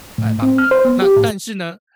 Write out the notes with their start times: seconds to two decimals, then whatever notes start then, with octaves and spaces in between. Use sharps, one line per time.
0.18 A2
0.42 C4
0.58 F6
0.71 C5
0.85 B3
1.02 G4
1.17 A2